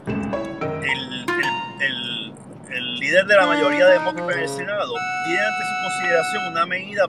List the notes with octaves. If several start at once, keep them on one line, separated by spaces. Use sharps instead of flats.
D#1 G#1 C#2 A3 E7
E4 C#5
F#1 D#3 A#4 D#5 E6 D7
A#5
F4
A#5
D4
D#4
F3
C#3
F#5 E6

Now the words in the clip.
el, el, el, el, líder de la mayoría demócrata en el Senado tiene ante su consideración una medida